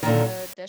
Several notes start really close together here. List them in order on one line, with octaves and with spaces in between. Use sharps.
D#3 A#2 D3